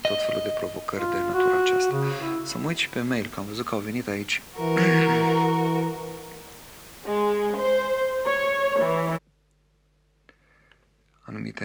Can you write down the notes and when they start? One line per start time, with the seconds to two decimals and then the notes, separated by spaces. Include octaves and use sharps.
0.05 D#5
0.98 F4
1.34 F#4
1.92 C#3
2.19 E4
4.58 E3 F#4 A#4
7.06 G#3
7.57 C5
8.24 C#5
8.79 E3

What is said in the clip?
tot felul de provocări de natura aceasta. Să mă uit și pe mail, că am văzut că au venit aici anumite